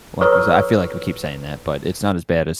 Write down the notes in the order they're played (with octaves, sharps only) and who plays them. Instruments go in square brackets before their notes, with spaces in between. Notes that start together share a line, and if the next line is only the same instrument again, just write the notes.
[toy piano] E4 A4 B4 C#5 C#6 E6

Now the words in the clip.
like was- I feel like we keep saying that, but it's not as bad as